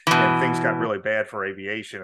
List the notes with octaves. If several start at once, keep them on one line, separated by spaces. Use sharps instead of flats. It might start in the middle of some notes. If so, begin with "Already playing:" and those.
B2 E3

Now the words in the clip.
and things got really bad for aviation.